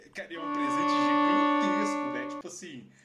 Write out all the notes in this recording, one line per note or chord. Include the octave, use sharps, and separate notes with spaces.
D4 C#5